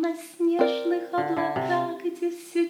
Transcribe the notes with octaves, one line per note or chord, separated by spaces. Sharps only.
C4 A#4 D5
D3
D3
C3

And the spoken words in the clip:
на снежных облаках, где все